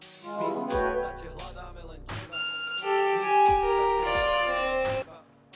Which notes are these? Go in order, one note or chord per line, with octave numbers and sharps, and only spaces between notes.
G#3 F4
E3 G3 G#3 E4 F4
C#3 B3
A3 B3 F#4 B4 C#5 G5
F6
G4 A4
G4 G#5
G4 A#4
F4 D5
C4